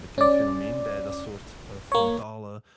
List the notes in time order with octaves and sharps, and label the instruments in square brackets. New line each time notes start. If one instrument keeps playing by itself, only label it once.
[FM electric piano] C#4 D5
A#3 C#5